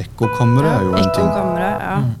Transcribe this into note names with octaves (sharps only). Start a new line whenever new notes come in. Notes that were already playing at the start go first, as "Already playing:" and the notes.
B4
E5
G#3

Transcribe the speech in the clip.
Ekkokammeret er jo en ting. Ja. ja.